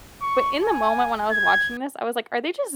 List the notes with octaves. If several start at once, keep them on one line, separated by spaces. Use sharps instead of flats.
C#6
G#5
G#6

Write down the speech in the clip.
But in the moment when I was watching this, I was like, are they just